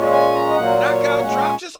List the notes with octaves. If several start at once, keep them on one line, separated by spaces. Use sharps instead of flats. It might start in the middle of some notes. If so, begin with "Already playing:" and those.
Already playing: A#2 G#3 C#4
G#5
A#5
D#5
A#2 F#3 A#3 F#5
C#5
A#2 G#3 C#4 F#5
G#5